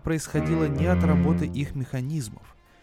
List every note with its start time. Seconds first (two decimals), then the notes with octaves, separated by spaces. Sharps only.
0.34 D#2 D#3
0.75 F2 F3